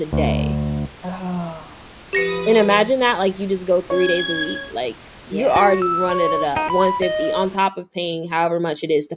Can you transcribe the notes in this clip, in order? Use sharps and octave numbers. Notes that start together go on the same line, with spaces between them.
D2
F3 G4 B4 D#6 A#6 C#7
C#4 C#5 G#6
F#4
E6
C#5
D#4
B5
D#5